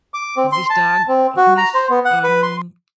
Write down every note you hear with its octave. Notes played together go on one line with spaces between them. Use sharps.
D6
C4
C6
A5
C4
F#4
A#5
C5
B3
F#5
B4
C6